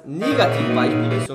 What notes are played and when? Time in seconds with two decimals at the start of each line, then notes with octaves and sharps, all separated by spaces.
0.21 D#3
0.31 A#2 C#3
0.50 E3
0.60 A#3 D#4 F#4
0.70 D#3
0.89 A#2 C#3
1.10 E3